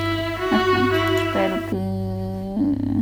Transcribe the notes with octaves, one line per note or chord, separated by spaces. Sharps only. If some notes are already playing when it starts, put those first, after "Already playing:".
Already playing: E4
F#4
E4